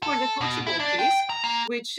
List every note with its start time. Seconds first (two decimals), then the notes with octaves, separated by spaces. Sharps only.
0.03 A4
0.41 B2
0.67 E4
0.80 D4
0.99 G5
1.30 A#5
1.44 A#3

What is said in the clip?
for the coachable piece, which